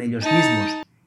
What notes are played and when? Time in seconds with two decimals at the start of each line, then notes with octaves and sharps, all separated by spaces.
0.22 D#4 A5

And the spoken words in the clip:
ellos mismos,